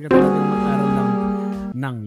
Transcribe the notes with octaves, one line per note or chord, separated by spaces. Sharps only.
G3 A#3 C4 F#4 G#4